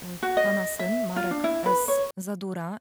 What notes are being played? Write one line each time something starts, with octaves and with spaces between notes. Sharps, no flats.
F#4
D#5
E5
F4
D4
E4
B4
C#5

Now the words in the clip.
e, pana syn, Marek S. Zadura.